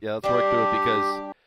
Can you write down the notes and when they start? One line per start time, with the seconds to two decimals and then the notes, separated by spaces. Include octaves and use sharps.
0.24 G3 D4 G4